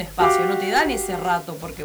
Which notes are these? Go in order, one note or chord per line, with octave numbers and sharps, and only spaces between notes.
F#4 G4 F5 D6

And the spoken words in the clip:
espacio, no te dan ese rato, porque